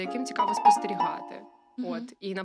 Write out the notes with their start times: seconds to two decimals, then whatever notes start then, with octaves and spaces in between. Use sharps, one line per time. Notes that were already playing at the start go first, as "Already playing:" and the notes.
0.04 C#4 F4 G#4
0.39 B5
0.48 A#5
0.57 A5
0.65 G#5 A#5
0.76 D4 F4
1.00 A5 B5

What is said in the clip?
яким цікаво спостерігати. Mm-hmm. От і на